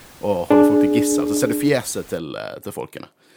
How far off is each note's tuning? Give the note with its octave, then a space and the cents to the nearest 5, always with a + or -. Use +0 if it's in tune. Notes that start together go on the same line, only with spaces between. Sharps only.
D4 +0 G#4 +20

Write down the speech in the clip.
å, holde folk til gissel, så ser du fjeset til, eh, til folkene.